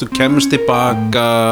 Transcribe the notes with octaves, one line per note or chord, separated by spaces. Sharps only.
C4
C#4
A#4
G5
A2